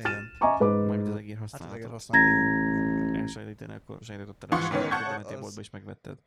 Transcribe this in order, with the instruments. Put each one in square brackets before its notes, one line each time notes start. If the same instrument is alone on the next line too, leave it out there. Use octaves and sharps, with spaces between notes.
[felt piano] F6 A6 D#7 E7
D#5 E5 G#5 A#5 C#6 D6
G#2 B4 D6
[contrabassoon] A1 [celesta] A#5 G#6 A#6
[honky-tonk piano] E3 F3 F4 F#5 C6 C#6
G#2 D#3 B3 C#4
F#5 A5 C#6 G6 G#6